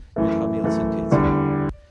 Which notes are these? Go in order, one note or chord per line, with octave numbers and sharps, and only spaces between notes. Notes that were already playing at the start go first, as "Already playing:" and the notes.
F#2 E3 A3
F#2 E3 A3
E2 D3 G3